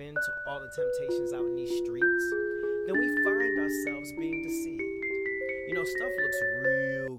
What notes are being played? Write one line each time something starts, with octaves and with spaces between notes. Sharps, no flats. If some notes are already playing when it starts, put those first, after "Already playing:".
D5 F#6
D5
B4
F4
F4
F4
F4 G6
G#4
G#4
D4 A6
A6
G4
A#6
D4
D5 C#7
E4
D7
E4
G4 C#7
C7
G4
B6
C5
C#7
F#4 B6
A#6
C#5
A6
C#5
A6
C5 A6